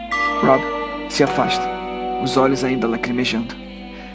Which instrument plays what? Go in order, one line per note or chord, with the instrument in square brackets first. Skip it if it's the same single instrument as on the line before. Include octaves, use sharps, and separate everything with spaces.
[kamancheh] D4 A#4 [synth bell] D6 B6
[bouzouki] F#3 B3 C#5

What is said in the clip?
Rob se afasta, os olhos ainda lacrimejando.